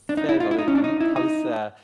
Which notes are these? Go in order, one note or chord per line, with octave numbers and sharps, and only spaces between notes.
D4
D#4
E4
F4
E4
D#4
C#4
D4
D#4
E4
D#4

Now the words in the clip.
feiv over helse